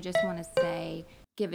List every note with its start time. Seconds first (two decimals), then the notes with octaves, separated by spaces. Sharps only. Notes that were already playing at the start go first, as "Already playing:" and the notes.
0.15 E5
0.57 C5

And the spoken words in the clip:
just want to say give